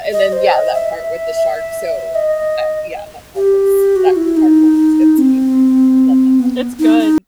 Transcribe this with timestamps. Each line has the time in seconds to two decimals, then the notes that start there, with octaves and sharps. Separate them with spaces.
0.13 D#5
0.33 C5
0.54 D#5
0.74 E5
2.15 D#5
3.35 G4
3.96 F#4
4.16 E4
4.37 D#4
5.18 C4
6.39 B3
6.79 D#4
6.99 D#4